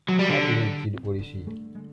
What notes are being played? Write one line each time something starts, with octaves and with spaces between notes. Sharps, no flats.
F#3
G3
D3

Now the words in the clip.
Habis dia ciduk polisi.